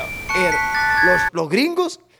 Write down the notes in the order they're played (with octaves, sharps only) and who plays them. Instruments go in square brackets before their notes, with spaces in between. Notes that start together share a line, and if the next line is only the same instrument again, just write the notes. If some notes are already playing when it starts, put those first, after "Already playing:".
Already playing: [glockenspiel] D7
A5 C#6 F#6 C#7
B6
A5 D6 F#6 A6
A6
G#6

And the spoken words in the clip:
er- los, los gringos